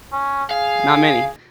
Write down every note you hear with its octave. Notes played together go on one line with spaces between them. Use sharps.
C#4
G#4 F5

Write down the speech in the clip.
Not many.